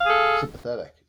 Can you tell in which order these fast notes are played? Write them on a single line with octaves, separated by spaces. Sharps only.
F5 G#4 A4